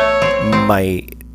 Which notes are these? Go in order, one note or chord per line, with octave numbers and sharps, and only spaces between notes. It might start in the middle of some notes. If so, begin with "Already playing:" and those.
Already playing: A3 C#5
C4
C4